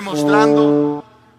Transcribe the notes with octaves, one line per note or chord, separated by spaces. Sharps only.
D3